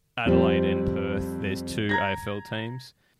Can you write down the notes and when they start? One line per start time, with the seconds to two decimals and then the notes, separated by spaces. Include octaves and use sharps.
0.25 F2 G3 C4
1.89 A#5 G#6 A#6